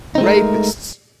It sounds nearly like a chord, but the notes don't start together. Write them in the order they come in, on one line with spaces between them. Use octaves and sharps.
D#4 C4 G#3 A3 A#4